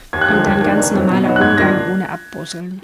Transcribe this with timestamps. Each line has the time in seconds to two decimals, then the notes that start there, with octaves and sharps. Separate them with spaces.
0.13 D#2 G#6
0.21 F#6
0.28 D3 F3 G#3 G#6
0.45 D#2 G#6
0.61 D#3 A#3 D4
0.77 F1
0.93 F2 D#3 F#3
1.10 B2
1.25 F#3 B3 D#4 F#4
1.36 F#6
1.41 G#2 G#6
1.58 D#3 A#3 D4 F4 A#6